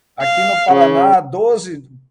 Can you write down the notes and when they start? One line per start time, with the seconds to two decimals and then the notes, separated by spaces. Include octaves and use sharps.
0.20 F5
0.71 C#3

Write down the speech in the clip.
Aqui no Paraná, 12,